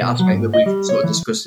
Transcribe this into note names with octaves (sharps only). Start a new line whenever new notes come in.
B2
F#3
G#2
D#5
G3
C#5
E3